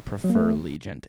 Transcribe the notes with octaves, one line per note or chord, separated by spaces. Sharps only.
F#3
A#3
A3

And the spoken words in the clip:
prefer Legent.